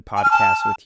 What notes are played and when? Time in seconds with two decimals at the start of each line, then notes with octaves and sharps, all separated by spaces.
0.16 G#5
0.24 F6
0.31 A5